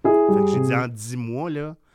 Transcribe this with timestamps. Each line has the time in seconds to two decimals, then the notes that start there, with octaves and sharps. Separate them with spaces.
0.04 E4 G#4
0.28 G3
0.53 C3